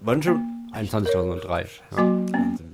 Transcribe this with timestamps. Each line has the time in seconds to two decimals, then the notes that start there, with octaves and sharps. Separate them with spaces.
0.27 A#3
1.05 A#4 C#5
1.97 F#3 A#3 F#4 G#5 C6 D6
2.34 A#3 B3 C#4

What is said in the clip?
Waren schon. 21.003. Ja. Wahnsinn.